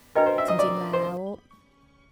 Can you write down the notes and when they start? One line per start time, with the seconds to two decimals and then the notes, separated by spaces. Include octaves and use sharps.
0.15 D4 F#4 A#4 B4 D#5 G5
0.26 C5
0.38 E5
0.48 D#5
0.59 D5
0.93 C5